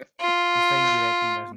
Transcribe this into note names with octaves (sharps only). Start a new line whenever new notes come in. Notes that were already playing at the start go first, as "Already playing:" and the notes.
F4